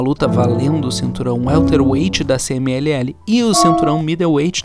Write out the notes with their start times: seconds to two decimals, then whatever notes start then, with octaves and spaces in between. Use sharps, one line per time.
0.20 G#1 D3 E3 F3 A3
0.79 F#3
1.41 F1 B1 E3 C#4
1.80 G2
3.53 E4 F5 C#6